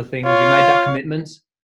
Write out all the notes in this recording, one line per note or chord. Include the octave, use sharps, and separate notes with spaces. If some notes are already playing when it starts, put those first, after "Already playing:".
F4 C#5 F5